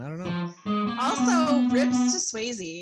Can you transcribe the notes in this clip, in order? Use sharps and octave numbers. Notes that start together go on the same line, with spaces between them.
F3
G#3
A#3
C#4
B3
C#4
B3
B3
B3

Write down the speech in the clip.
I don't know. Also, rips to Swayze.